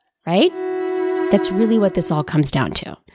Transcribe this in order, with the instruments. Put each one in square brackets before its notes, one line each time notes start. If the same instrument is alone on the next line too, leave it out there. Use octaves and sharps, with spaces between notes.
[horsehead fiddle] E4 F#4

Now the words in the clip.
Right? That's really what this all comes down to.